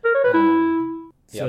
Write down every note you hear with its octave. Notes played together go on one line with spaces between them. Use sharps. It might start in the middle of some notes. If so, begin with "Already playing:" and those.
A#4
C#5
B4
E4